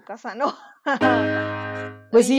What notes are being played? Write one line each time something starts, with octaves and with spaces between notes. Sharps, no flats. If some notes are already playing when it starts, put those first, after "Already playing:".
G#2 C4 D#4 G6